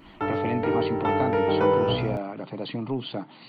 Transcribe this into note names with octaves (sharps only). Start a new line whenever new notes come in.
G2 A4
D#3 G3 A#4
G2 A4
A#4
D#3 G3
B4
B1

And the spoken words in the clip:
referentes más importantes, que son Rusia, la Federación Rusa